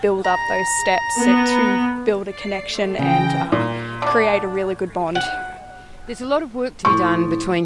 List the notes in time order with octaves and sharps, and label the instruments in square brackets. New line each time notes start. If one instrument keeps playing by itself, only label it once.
[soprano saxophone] A#5
[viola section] B3
[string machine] D5 C7
A3
[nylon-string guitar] C#3 [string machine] E3 A#6 [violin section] G5
[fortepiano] A#2
[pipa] D3 D4
[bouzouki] F#5
[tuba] A2 [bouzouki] F3 [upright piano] C#6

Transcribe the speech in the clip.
build up those steps to build a connection and uh, create a really good bond. There's a lot of work to be done between